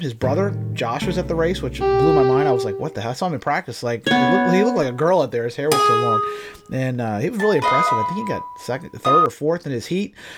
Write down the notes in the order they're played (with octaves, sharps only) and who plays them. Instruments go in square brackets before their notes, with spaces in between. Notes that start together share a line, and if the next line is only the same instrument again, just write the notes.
[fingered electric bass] A2 D#3 G3
B1 C#3 A3
[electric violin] G4
[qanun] B3 C#5
[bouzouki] G#4
[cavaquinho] A5
B4 D#5 F5
B5
F4 D#6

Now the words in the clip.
His brother Josh was at the race, which blew my mind. I was like, what the hell? I saw him in practice. Like looked, he looked like a girl out there. His hair was so long, and uh, he was really impressive. I think he got second, third, or fourth in his heat,